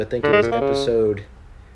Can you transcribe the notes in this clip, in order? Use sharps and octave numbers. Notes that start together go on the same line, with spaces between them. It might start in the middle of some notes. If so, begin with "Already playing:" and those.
D3
G#3
A#2
A#3
C#3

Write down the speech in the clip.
I think it was episode